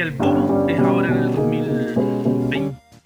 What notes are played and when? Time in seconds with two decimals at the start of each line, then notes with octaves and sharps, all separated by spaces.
0.19 G1 G2 G3 C#4
0.49 G1 G2 G3 C#4
0.78 B2 G3 C#4
1.08 B2 G3 C#4
1.37 B2 A#3 D#4 G#4
1.66 B2 A#3 D#4 G#4
1.96 B2 G#3 C#4 G4 B4
2.25 B2 G#3 C#4 G4 B4
2.54 G3 C#4 G4